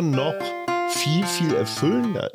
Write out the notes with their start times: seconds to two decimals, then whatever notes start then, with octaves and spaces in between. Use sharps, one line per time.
0.13 G3
0.40 F4
0.68 F4
0.95 F4
1.22 F3
1.49 A2
1.77 A2
2.04 F3